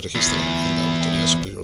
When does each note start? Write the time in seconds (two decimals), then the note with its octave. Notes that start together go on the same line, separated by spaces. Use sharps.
0.15 E2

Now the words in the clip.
registra en la Auditoría Superior